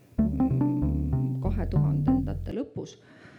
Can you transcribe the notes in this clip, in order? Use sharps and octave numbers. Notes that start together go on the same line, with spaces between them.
D2 A3
C4
C3
D4
D2
C3
F1
D3
F1 C4